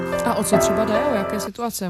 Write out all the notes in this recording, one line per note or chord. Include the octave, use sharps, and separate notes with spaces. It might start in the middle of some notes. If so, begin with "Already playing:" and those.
Already playing: F2 C3 F3 C5
D5
F2 C3 F3 E5
D5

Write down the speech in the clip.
A o co třeba jde? O jaké situace?